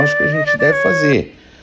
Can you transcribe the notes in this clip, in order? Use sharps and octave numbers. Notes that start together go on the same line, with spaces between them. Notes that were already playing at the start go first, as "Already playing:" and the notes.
Already playing: D5
D#5
D5
D5
C#5